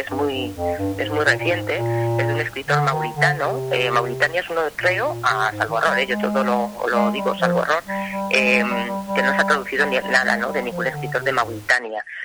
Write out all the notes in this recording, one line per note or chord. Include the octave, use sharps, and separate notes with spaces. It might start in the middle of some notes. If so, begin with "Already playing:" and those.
G2
G2
F2
G2
G2
G#2
A#2
A#2
G#2
A#2
D3
D#3
D3
C3
A#2
A#2
C3
G#2
D#3
G3
G#3
G#3
G3
F3
G3
G3
G#3
G#3
G3
G3
G3
G3
G3
G#3
G3
F3
D#3
D3
C3
G#2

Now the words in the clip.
es muy es muy reciente, es de un escritor mauritano. Eh, Mauritania es uno, creo, a salvo error, ¿eh? yo todo lo, lo digo salvo error, eh, que no se ha traducido ni, nada ¿no? de ningún escritor de Mauritania.